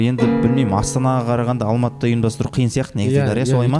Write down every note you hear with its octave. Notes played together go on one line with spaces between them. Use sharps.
C#3 A#3 B4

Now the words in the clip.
иә. енді білмеймін астанаға қарағанда алматыда ұйымдастыру қиын сияқты негізі Иә, Дидар, иә солай ма?